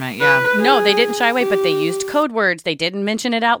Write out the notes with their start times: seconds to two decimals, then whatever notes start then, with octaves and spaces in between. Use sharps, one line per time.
0.20 B4
0.60 G#4
1.39 G4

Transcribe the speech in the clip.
it. Yeah. no they didn't shy away but they used code words they didn't mention it out